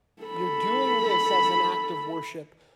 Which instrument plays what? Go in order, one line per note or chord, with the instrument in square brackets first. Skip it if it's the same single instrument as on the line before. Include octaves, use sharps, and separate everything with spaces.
[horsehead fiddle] A4 B5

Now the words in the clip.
You're doing this as an act of worship